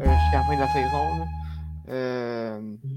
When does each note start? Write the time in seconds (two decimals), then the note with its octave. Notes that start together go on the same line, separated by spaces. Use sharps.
0.06 D#2 G#5